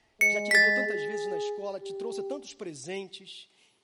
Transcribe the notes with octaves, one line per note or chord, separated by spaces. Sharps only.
G#3 C#7
A6 B6
G#4
G4